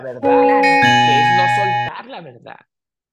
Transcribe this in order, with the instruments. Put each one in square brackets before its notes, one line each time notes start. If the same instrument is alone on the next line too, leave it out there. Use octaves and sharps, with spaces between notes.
[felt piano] C#4 B4 [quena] G#5
[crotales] A#6 C#7 D#7
[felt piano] B2 [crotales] G#6 A6 F#7